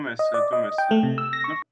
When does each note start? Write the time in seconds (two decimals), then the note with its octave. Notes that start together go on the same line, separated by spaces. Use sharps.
0.19 D#5
0.34 D5
0.53 D#5
0.78 G5
0.91 A3
1.03 C3
1.18 E6
1.33 A#6
1.44 C#6